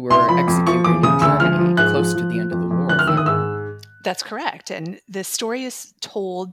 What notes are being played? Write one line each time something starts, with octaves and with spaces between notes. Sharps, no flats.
C2 C6
F3 B5
F2
F3 C#6
E2 D6
C#3 D#6
D2 E6
F3 F6
F3
G#2 F#6
F3
F3
F3
F2
F2
D2 F#6
F6
D#3 E6
D#6
G#2 E6